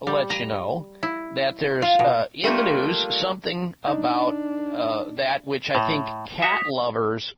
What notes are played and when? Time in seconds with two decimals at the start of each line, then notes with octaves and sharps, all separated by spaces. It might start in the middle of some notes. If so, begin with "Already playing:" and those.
0.07 G3
0.30 A#5
1.03 E4
1.82 F4
1.99 B2
2.44 G3 A3 A#3 D4 F4
3.88 D4 D#4
5.75 A2
6.42 F#4 E5 D#6 B6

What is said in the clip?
let you know that there's uh, in the news something about uh, that which I think cat lovers